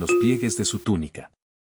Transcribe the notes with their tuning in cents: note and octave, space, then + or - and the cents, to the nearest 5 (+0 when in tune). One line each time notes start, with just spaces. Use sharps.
F4 +15